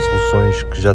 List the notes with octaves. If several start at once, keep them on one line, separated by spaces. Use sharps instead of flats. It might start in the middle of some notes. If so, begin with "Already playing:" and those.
Already playing: A#4